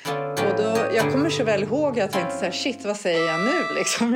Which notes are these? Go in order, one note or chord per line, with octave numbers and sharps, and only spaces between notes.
D3 B3 C#4 D4 F4 A4
A2 F3 F#3 C#4 G4 G5
G4 C#5 D#5
G2 A#2 D3 B3 G#4 A4
C4 C#4 E4 F4 B5 C6
E5 D6